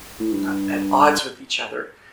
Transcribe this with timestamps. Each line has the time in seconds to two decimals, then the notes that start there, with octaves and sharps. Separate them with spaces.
0.20 A2
0.31 G2